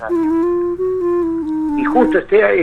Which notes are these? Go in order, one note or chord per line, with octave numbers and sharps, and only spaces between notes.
F4
E4
D#4
E4
F4
F#4
F4
E4
D4
D#4
D4
D#4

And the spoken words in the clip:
años. Y justo este,